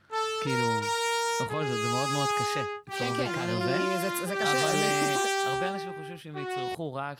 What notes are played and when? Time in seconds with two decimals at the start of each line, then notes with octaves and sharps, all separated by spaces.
0.12 A4
0.46 A#4
0.81 A#4
1.51 G#4
2.89 G4
3.24 F4
3.59 F4
4.27 G4
6.35 F#4